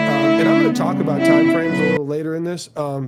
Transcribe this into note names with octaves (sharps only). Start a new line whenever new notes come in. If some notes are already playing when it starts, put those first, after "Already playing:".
Already playing: D3 A3 E4
C#3 G3 B3
E4
B2 F#3 B4